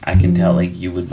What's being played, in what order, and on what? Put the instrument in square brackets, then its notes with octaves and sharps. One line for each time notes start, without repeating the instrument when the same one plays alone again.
[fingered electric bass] F#2
C#3
F3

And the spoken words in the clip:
I can tell like you would